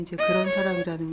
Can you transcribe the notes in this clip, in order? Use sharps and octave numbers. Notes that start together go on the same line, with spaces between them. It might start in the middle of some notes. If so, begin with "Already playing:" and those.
D#5
C#5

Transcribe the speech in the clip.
이제 그런 사람이라는